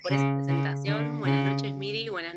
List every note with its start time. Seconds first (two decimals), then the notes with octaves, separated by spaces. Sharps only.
0.10 C#3
0.49 C#3
0.87 D3
1.24 C#3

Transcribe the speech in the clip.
por esa presentación. Buenas noches, Miri. Buenas